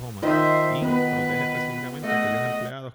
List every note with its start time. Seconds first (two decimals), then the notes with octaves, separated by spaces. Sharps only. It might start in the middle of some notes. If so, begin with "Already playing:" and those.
0.22 D#3 F4 C5 D#5 E5
0.82 B3 B4
2.03 A3 D#5 F#5